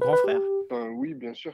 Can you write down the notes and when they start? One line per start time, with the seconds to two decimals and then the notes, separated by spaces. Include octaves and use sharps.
0.02 B4
0.13 B4
0.24 G4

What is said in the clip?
grand frère? Ben, Oui, bien sûr.